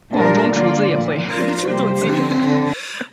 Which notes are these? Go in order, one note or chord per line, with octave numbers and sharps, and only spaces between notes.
A#2 G3 D4 A#4
D3 A#3 F4 D5
A#2 F3 A#3
F3 D4 F4 A#4
C3 G3 A#3 G4 C5
D3 F3 C4
D3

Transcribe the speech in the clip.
广中厨子也会，出土鸡。